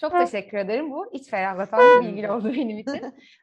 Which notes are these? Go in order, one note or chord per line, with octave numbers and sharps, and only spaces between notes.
F4
B4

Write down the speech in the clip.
Çok teşekkür ederim. Bu iç ferahlatan bir bilgi oldu benim için.